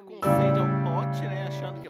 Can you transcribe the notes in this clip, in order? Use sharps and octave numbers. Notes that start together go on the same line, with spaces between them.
A2 C#3 G3 D5 E6